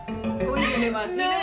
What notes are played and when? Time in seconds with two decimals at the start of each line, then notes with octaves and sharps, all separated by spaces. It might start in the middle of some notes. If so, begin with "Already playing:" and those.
Already playing: F5
0.08 A3
0.24 A2
0.40 F#3
0.57 A2 F#5
0.74 A#3